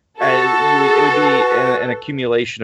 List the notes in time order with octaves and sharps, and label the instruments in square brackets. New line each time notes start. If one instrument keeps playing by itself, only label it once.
[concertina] F#4 [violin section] A4
[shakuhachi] G#4
B4